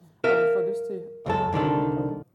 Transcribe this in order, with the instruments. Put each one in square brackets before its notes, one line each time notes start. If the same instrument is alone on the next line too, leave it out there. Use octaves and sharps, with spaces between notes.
[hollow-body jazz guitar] A#4 E5 F5
C#2 F#2 A4
C2 D3 D#3 A4